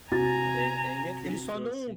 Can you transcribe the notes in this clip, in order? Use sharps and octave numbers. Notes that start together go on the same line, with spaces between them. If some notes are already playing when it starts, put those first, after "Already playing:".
C3 F#4 G#5 A#5 A6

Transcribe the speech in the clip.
É, é incrível, ele só não assim.